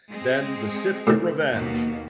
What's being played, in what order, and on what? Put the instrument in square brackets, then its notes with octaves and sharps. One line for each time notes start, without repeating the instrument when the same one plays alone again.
[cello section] G#3 C4
[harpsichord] A2 D#3
[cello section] D#2 B2 A#3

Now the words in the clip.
Then the Sith get revenge.